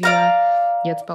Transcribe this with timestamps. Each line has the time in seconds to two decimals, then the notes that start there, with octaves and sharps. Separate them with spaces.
0.03 D5 F5 A#5